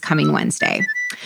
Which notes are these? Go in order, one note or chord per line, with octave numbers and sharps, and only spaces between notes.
F6
E6
A6
B6
A6
B6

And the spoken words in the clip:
coming Wednesday.